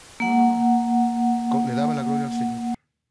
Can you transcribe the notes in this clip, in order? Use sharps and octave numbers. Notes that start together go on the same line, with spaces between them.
A#3 F#5